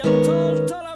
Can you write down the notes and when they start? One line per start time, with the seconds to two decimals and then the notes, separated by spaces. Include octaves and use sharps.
0.04 D#3 G#3 B3 C#4 A#4 C#5